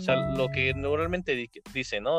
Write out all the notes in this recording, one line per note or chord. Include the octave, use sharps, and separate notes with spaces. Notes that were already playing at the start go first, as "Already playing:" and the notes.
Already playing: F#3
C#3 E5
F#2